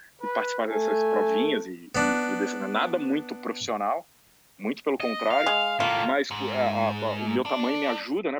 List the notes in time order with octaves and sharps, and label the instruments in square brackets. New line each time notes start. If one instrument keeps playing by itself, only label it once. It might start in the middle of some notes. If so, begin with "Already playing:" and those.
[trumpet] B4
[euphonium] A3 [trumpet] G#5
[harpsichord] B3 D4
[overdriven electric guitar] D#5
F5
[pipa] G#3
[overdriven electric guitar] A2 A#3 [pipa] F4
[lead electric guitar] G#2
D4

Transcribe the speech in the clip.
e participar dessas provinhas e, e, e desse, nada muito profissional, muito pelo contrário mas a, a, o meu tamanho me ajuda, né?